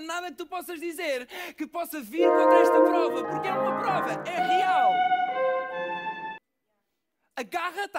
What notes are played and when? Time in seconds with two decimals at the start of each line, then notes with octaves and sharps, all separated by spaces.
2.18 D#4 F4 A#4 C5
3.10 D#5
3.24 D#3 G#4
3.46 G#3 C4 D#5 E5
3.70 D4
3.87 D#3 G3 F4 F#4
4.37 F#5
5.31 C5
5.73 A5